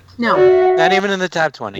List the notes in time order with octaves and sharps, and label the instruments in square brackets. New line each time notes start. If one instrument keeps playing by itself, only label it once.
[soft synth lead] C#5
[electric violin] F#4 [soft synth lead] D5
[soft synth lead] E5
F#5
E5
F#5